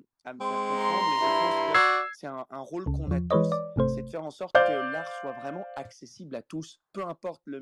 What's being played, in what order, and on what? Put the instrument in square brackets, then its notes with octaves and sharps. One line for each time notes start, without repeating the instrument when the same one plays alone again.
[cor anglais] G#3 [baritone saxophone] C4
[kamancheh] A#5 C6
[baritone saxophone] G2 [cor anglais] E4
[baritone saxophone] F#4 [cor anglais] D5 [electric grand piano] E6 G#6 C7
[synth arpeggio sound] C#2 C#3
E2 F3
E3 G#3 B4 C#5 D#5
D5
G#1 C3 A3 C5
[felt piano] C5 D5 F5 D6 G6